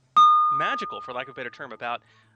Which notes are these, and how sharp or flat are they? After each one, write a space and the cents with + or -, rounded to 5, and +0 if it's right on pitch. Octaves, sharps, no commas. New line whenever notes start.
D#6 -30